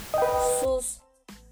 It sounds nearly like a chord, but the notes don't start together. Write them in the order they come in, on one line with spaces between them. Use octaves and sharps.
D#5 G5 B4